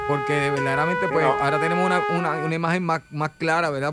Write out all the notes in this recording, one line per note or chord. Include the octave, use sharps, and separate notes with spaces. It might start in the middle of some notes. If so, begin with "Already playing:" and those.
Already playing: G#4
B4
G#4
F#4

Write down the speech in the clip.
Porque de verdaderamente, Sí, pues, no. ahora tenemos una, una, una imagen más, más clara, ¿verdad?